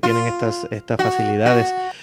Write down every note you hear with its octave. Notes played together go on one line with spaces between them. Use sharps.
F4
F#4
F#4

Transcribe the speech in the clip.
tienen estas, estas facilidades.